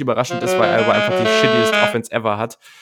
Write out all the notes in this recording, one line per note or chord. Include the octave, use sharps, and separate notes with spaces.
F3
F3
F#3
F3
G#3
G#3
F#3
A3
G#3